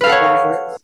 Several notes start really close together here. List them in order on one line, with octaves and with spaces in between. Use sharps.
B4 F5 A4 F#5 C#5